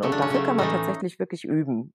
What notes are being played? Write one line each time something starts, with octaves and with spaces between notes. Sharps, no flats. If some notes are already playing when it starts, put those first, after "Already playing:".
C#3 F#3 A3
D4
C#4
C#3 F#3 A3
A2 E3 A3 D#4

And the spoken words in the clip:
Und dafür kann man tatsächlich wirklich üben.